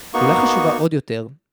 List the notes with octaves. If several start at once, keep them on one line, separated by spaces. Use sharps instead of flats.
A#3 B3 D#4 F#4 C#6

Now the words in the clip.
ואולי חשובה עוד יותר,